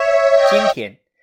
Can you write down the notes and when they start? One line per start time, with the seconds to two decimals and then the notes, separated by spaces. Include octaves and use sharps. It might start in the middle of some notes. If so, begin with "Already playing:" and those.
Already playing: C#5 E5
0.35 D#5 G5